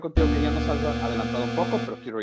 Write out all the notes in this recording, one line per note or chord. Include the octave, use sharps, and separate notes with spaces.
D2 A#2 A#3 B3 D4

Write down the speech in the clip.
contigo, que ya nos has adelantado un poco, pero quiero